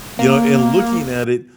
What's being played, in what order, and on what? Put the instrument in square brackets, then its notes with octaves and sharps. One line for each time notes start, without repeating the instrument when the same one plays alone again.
[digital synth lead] A#3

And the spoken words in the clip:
you know, and looking at it.